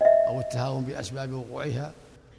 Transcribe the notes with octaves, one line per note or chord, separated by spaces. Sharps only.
D#5 E5